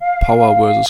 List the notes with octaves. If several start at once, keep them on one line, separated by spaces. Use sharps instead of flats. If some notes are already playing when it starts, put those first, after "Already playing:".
Already playing: F5
F5